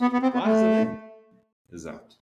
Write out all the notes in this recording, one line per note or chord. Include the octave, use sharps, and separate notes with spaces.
B3
B3
C4
B3
A3